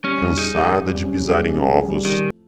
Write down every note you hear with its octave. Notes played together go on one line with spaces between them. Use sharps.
G3 C#4
G3
D#4 G#4
G3
G3
G3
C#4
G3
G#4
C#4
G#4
G3
D#3 G3